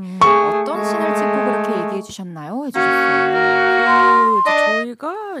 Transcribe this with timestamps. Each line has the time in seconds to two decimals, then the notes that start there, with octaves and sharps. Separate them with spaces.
0.21 A3 G#4 C#6
0.74 G#3 A3
2.76 A#3 C#4 F#4
3.34 A#4
3.88 C6
4.46 D4 D#5